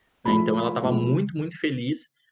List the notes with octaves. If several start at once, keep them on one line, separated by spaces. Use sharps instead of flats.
A2 F3 G#3 B5
A2 F3 G#3